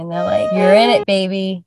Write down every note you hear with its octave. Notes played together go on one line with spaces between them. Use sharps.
D#5
G#4 C5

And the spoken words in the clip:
And they're like, you're in it, baby.